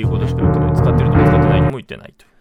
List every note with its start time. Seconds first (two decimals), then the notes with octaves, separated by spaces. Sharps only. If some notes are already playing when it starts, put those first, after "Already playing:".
0.03 E1
0.41 D#2 D3 F#3
0.78 E1
1.15 D#2 D3 F#3